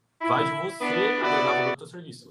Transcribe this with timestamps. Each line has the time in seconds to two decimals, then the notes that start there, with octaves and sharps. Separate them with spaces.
0.22 E4
0.80 B3 D4
1.22 B3 E4 F#4 D5